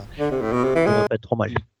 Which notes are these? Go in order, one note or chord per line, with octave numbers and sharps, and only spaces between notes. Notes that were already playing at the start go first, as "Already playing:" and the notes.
D3
C3
A2
B2
C3
E3
G#3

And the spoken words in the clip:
ça devrait pas être trop mal.